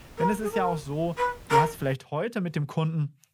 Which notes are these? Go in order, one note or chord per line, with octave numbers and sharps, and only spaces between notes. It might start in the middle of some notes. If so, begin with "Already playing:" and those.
A#4
G#4
A#4
B4
A#4